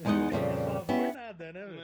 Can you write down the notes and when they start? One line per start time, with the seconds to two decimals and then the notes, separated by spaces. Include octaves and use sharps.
0.05 E2 G#3 D#4 C5 D#5 F#5
0.32 F2 A#2 C#3 G3
0.89 B3 C#4 E4 G4